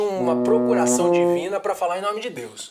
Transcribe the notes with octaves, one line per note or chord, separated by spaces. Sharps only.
B2
F3